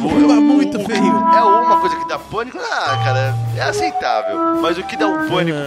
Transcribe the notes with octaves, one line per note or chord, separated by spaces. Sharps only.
D4
G3 A3 C4 E4
A#2 G5
G#4
F#5
F#5
E5
E4
G5
D#4